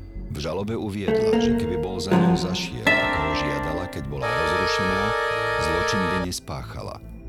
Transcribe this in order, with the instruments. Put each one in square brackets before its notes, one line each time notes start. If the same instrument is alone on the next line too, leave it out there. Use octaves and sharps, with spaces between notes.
[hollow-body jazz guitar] A3
A#3
F2 A2 F3 F#3
[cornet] C4 [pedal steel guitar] D4 A#4 [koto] E5
[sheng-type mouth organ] A4 A#4 D5 D#5 G#5